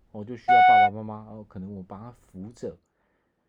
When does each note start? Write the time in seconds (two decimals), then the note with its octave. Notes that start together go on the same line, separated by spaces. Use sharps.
0.48 F#5